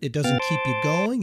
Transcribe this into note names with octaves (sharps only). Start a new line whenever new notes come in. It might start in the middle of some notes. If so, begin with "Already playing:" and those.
B2 B3 F5 G5 F6 A6
C5 A5 C6 D6